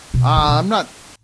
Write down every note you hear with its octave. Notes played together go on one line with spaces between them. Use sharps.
B2
D#3
B2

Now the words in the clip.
Uh, I'm not,